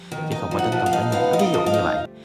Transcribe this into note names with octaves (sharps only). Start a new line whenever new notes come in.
D#3
D#4
F3
F#5
F3
F5
D#4
B3 F5
D#4
D#5
F3
F5
D#4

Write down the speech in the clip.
chứ không có tấn công cá nhân. Đó ví dụ như vậy.